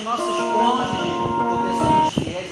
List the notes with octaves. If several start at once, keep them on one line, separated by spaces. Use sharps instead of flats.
F4 E5
A#3 F5
F5
A#3 F#5
C#4 F#5
F4 F5
A#3
A#3 F5
C#4
D#4 E5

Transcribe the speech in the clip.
nossos cônjuges, porque somos fiéis